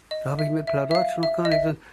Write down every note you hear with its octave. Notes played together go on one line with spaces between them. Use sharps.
D#5
E5
E5
E5
F5
E5
D#5
E5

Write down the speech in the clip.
da habe ich mit Plattdeutsch noch gar nichts.